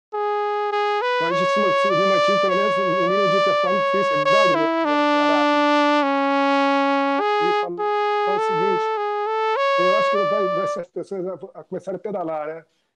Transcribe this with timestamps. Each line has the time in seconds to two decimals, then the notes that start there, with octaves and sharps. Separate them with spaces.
0.14 G#4
0.72 G#4
1.02 B4
1.31 C#5
1.90 D5
2.49 C#5
3.08 D5
3.67 C#5
4.25 C#5
4.55 E4
4.85 D4
6.03 C#4
7.20 G#4
7.79 G#4
8.38 A4
8.97 G#4
9.27 A4
9.56 C#5
10.15 D5